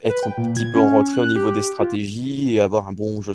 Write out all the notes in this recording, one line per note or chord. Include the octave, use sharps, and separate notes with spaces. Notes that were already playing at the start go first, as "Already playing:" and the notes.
B4
G5
A#2
G#6
C#4
F#6
G4
F4